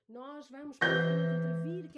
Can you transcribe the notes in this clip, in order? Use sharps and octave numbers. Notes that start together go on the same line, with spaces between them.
C3 E3 G6 A#6